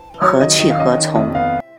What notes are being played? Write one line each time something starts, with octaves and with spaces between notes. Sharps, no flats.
F#3 C#5
D#3 D#5
D#3 D#5
F5
C#4 D#5
D#3
F2
B3 F5